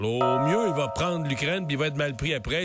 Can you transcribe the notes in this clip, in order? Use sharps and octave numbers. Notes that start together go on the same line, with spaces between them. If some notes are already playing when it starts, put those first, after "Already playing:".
C#5 E5 F5 A#5 D#6 E6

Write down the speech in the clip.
Au mieux, il va prendre l'Ukraine, puis il va être mal pris après.